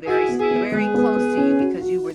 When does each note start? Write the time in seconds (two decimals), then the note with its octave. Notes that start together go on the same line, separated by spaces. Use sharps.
0.06 E4 F#4 G#4
0.29 B3
0.39 E4 G#4
0.51 B3
0.72 G#3 G#4 B4
0.94 B3
1.16 B3
1.37 C#4
1.60 F#4
1.81 F#4